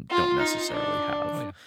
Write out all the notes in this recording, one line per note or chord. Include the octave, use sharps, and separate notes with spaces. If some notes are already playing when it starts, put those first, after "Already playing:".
F4
D#4
D4